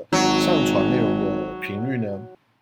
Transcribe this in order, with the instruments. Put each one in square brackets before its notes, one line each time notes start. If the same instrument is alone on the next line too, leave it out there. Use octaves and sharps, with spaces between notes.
[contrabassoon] G#1 [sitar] F#3